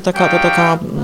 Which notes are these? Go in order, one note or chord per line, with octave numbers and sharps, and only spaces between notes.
D4 D#4 F#4 G4 F5 G5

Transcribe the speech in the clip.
taka, to taka,